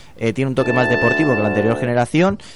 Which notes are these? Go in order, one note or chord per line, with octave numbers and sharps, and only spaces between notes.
D2 A5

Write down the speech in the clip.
eh, tiene un toque más deportivo que la anterior generación,